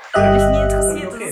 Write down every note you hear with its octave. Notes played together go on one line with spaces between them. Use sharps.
G1 G3 G4 D#5 E5 F#6